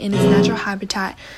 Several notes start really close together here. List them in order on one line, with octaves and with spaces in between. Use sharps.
C3 F#3 E2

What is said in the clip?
in its natural habitat